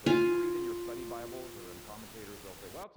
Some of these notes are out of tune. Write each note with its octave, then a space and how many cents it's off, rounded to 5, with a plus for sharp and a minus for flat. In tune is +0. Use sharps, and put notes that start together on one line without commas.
F4 +0 F5 +0 G#5 +0